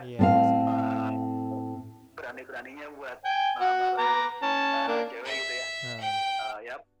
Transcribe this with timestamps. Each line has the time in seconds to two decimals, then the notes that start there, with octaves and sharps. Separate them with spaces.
0.19 A2 C4 F5
3.24 G5 G#5
3.60 F#4 F#5
3.98 B4 A#5 D6
4.42 C#4 A5
4.88 A#3 D4
5.25 E5
6.00 G5